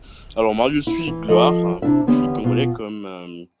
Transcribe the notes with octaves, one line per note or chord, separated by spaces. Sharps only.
E4
E3
F3 A4 D#5
C3 D4 E4 E5
E2 D3 B3 C#4 D4 G4
B2 F4